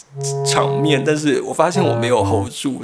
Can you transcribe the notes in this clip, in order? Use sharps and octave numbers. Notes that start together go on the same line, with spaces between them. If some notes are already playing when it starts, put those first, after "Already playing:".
C#3
C#3
A#2
G2